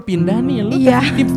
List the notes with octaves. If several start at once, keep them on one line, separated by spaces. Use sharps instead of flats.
G1 F2 C3 F3
F1 F2 C3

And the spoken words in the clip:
pindah nih lu Iya. kasih tips